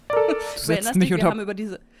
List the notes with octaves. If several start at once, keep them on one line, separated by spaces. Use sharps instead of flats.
A4 A#4 D5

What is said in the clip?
Du setzt, mich dich, unter, du